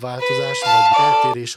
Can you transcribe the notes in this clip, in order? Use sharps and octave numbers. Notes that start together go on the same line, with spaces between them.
B4
F5 A5
A4 D5